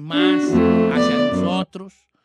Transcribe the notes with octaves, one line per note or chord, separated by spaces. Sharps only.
D4 F#4
F2 A3
B3 D5
F#2